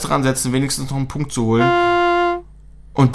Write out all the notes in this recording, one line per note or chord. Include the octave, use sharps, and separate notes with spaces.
F4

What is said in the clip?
dran setzen, wenigstens noch einen Punkt zu holen. Und